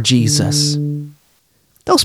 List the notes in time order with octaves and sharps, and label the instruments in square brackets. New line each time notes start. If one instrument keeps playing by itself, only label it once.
[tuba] D3